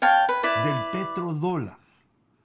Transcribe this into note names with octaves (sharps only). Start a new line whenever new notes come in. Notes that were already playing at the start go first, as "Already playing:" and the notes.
C#5 F5 G5 A5
B4
E4 B4 D5